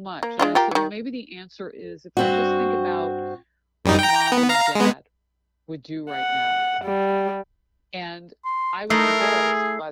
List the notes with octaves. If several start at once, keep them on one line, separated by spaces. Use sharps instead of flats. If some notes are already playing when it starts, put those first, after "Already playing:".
A#3
G#3 D4 F4
F4 G4 A#4
D#3 E3
G2 C4 F#4
F#2 G3 D#4
G5 A#5
B3
F5 A#5
G#3 B3
F#5
G3
C6
A3 D#4 E4 A#4 E6 C7
G#4